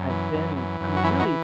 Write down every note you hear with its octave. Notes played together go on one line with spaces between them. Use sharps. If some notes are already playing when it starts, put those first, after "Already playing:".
Already playing: F#2
E3
F#2
E3
F#2
F#4
E3 C#4 E4
D#4 F#4